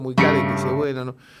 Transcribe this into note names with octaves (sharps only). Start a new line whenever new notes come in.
G2 C#3 A3 G4 C#7